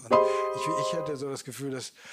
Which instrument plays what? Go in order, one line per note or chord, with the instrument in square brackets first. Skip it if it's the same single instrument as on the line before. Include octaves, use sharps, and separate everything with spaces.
[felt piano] G4 G#4 C5 D#5 B5 C6